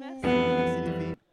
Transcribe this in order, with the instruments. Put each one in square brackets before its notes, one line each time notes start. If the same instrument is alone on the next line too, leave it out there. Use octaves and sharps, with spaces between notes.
[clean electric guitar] F2 E3 G3 [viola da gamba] B3
[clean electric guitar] F2 E3 G3